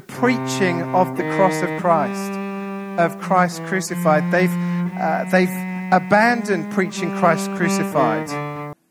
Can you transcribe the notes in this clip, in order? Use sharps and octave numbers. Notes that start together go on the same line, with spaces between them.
C3
D#3
G3
F3
E3
F3
F#3
G#3
G3
G3
D#3
D3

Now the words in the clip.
preaching of the cross of Christ, of Christ crucified. They've, uh, they've abandoned preaching Christ crucified.